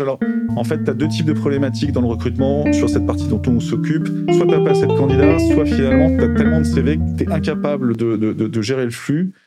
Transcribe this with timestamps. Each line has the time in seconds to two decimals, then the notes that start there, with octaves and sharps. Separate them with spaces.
0.21 A3 A#3
0.49 A2
0.76 A3
1.03 A2
1.30 A3
1.57 A2
1.85 F2
2.11 F2
2.39 A3
2.66 F2 D4
2.93 F2
3.21 D3
3.47 E3
3.75 E3
4.01 G3
4.28 E3 F4
4.49 G4
4.55 E3
4.69 G4
4.83 A2
4.89 A4
5.10 E2 G4
5.22 D4
5.30 E4
5.37 E2
5.50 D4
5.64 E2
5.72 A#3
5.91 E2 C4
6.19 D3 A#3
6.35 A3
6.45 E2 A#3
6.73 E3
7.00 F2
7.27 G3
7.54 G3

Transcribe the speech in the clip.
Alors, en fait, tu as deux types de problématiques dans le recrutement sur cette partie dont on s'occupe. Soit tu pas assez de candidats, soit finalement, tu as tellement de CV que tu es incapable de, de, de, gérer le flux.